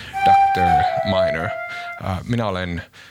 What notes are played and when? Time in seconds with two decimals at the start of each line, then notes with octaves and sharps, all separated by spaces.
0.14 G5
0.55 G5
0.66 F#5
0.87 E5
0.97 E5
1.38 F5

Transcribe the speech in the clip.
Dr. Minor. Äh, minä olen